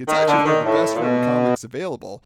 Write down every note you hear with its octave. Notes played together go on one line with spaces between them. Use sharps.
D#3
D3
D#3
A2
A#2
B2